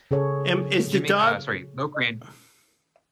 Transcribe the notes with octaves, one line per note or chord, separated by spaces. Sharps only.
C#3 G#4 A4 C#5